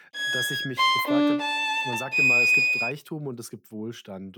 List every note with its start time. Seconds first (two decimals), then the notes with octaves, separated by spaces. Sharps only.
0.16 G#6
0.78 C6
1.08 D4
1.41 A5
2.14 D#7